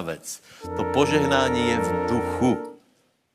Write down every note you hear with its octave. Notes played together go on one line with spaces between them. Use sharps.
F2 D4 A4 A#4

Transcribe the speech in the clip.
věc. To požehnání je v duchu.